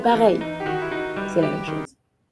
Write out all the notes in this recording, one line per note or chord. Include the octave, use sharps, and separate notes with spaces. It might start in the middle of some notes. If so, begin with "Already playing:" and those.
Already playing: B3
E3
D#4
G4
D#3 F#4
E4
D#4 F#4
G3 B4
G4
D#3